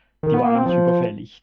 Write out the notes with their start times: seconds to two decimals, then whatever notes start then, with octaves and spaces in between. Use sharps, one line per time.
0.23 D#3
0.34 B3
0.44 A#3
0.55 C4
0.66 F3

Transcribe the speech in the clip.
die war eigentlich überfällig.